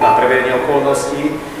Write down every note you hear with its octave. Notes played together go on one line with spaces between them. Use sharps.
E4 A5
B4
E4
B4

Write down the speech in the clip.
na preverenie okolností.